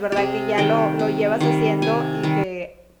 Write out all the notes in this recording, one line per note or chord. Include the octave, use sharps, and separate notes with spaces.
C3 G4 G#4
D#3 G3 G5
C3
D#3 G3
C3 G#5
D#3 G3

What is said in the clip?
¿verdad? Que ya lo, lo, llevas haciendo y que